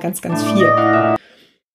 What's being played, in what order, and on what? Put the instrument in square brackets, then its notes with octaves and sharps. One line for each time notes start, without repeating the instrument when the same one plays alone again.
[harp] A2 D4
D5
[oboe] D#5
[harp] E4 F5 F#5
A#2 E5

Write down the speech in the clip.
ganz, ganz viel.